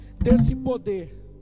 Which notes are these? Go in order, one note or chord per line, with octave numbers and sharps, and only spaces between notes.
F3
A#3
C#3
C4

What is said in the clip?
desse poder.